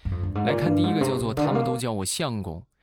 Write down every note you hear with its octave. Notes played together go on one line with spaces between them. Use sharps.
G2
F2
G2
G#2
A#2
G2
G#2
C3
C3
D3
G#3
A#3